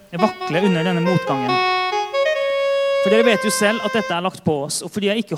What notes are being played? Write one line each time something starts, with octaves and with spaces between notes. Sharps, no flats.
F#4
F#4
G#4
A#4
C5
G#4
F#4
G#4
C#5
D#5
C#5
C5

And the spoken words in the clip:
vakle under denne motgangen. For dere vet jo selv at dette er lagt på oss, og fordi jeg ikke